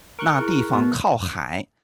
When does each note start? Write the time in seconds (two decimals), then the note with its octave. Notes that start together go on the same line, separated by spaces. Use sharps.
0.19 A#4 C#6 F#6 D7 G7
0.38 E4 G#4 A#5
0.74 B2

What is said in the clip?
那地方靠海，